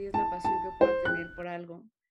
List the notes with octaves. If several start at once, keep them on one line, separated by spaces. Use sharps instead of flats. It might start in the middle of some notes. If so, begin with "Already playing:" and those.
A5
A5
C5
F#6